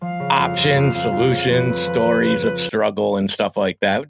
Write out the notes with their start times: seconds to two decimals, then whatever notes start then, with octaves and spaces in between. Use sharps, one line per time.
0.01 F3 F5
0.20 C#3
0.39 F2
0.58 F2
0.76 F2
0.95 F2
1.12 F2
1.31 C#3
1.50 F3 B4
1.69 F2
1.86 F3
2.05 F3
2.23 C#3
2.42 F2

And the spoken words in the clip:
options, solutions, stories of struggle, and stuff like that.